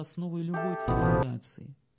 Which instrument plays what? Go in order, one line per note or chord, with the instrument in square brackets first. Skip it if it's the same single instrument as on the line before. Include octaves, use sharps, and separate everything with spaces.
[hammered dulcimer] G4 A4 E5
[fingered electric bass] A1 B2 [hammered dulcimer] B3 C5 C#5
[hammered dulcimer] F3 A#3 B5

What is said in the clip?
основой любой цивилизации.